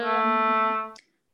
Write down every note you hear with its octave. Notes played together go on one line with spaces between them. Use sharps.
A3